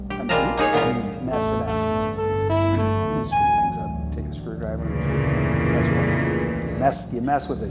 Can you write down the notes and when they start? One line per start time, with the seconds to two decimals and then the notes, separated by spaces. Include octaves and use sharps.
0.10 G4
0.29 G3 G#3 F4 A#4 A5 A#5
0.57 A#3 D#4 G#4 C#5
0.73 A#2 B3 F4 A#4
1.31 A3
1.67 A3
2.17 A4
2.49 E4
2.78 A3
3.32 G#5
4.81 F2 A#2 C#3 E3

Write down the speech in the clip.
I I mean mess it up. you can screw things up. Take a screwdriver and screw things. Okay, that's what I mean. You mess, you mess with it.